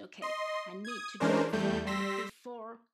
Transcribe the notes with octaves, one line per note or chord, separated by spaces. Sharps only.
D#5 C6
D#6 G#6
E3 G#3 C#4 D4 A#4 C5
E2 G3 A3 G6
G3 C6 E6 A#6 B6